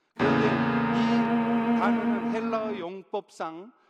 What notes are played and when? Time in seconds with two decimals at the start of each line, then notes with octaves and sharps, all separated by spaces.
0.19 E2 A2 C#3 A#3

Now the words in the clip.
그런데 이 단어는 헬라어 용법상